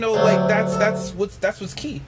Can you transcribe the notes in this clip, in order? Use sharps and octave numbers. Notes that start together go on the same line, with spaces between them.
D2 C3 F#3 A3 C5
A4